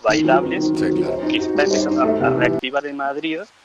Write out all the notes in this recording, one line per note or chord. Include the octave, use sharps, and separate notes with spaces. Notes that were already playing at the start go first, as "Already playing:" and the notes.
D#3
F#3
C4
D#3
D#3
F#3
C5
D#4
F#4
G3
C5
D#4
A3
C3
E3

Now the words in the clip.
bailables, sí, claro. que se está empezando a, reactivar en Madrid